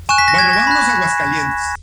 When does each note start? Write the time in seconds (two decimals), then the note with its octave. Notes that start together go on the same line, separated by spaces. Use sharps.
0.09 G#5 C#6 F#6 E7
0.18 B6
0.28 A#6
0.39 G#6
0.53 A#6
0.67 B5 F#6